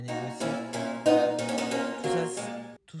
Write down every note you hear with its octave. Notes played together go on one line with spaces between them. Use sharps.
A#2 D#4 F#4
A#2 C#4 E4
A#2 C#4 E4
A#2 B3 D#4
A#2 D#4
C#4
B3 D#4
A#2 A#3 C#4
A#2 F#3 A#3
A#2 G#3